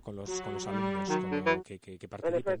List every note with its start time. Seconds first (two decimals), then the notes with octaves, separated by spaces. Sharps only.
0.27 F#3
0.68 G3
1.10 D#3 F#3
1.32 D3
1.46 E3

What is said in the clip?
Con los, con los alumnos, con lo que, que, que participan.